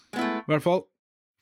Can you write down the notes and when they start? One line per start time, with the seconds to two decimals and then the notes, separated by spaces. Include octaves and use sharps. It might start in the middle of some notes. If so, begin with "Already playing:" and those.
0.13 G#3
0.16 B3
0.18 E4
0.21 A3